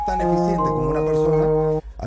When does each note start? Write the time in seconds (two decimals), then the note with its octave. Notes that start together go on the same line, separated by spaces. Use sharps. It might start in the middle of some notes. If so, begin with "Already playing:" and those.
Already playing: G#5
0.19 F3 D#5
0.58 D#3 C6
0.96 A#4
1.33 G5